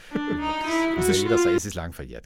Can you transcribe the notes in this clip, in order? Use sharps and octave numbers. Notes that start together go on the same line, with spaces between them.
D4
D#4
E4
F#4
F4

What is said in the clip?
Ja, ist ja es, jeder sagen, es ist lang verjährt.